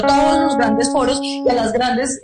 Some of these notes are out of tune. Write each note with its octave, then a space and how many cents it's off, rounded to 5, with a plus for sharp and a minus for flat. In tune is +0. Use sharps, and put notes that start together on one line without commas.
C#4 +5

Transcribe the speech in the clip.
a todos los grandes foros y a las grandes...